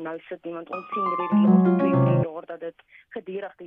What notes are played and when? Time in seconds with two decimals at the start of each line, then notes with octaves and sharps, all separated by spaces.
0.73 D#6
0.92 D6
1.06 C6
1.19 A5
1.31 G#3
1.47 F#3
1.65 F4
1.79 C#4
1.93 C3
2.07 D#3